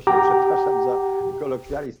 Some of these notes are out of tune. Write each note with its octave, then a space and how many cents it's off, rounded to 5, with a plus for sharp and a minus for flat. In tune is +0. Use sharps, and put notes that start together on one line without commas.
G4 -5 F#5 +20 A#5 +0